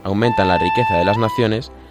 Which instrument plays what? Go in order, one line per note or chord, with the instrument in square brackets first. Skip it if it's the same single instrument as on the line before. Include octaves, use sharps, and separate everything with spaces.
[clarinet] A5
B5